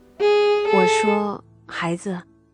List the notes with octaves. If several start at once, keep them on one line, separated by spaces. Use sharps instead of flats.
G#4
A4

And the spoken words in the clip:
我说：“孩子，